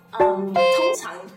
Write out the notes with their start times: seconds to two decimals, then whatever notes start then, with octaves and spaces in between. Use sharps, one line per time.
0.20 F#4 D5 A5
0.56 C5 F5